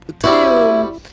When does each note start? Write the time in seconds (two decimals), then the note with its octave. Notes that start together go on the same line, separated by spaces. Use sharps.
0.24 G3 C4 E4 F#4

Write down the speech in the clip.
Très euh,